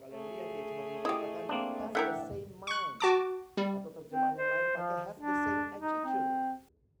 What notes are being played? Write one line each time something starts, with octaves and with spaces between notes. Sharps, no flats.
A3 G#4
E4 G4 D#5
A#3 C4 D4
A3 D4 E4 A#4 E5 F#5 G5
C#6 F#6
F#4 A5 D6
G3
C4
C5
F3
D4
D#4
C4